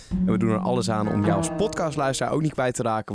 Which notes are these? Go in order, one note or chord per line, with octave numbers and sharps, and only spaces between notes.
F#3
D#3
E3
D#3